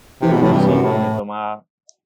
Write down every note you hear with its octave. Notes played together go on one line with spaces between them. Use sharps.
C3 E3
B2 F#3
A2 C3 E3
G2
F#2
A2